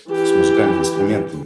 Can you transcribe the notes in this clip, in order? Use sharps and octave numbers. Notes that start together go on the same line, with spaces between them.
E3 G4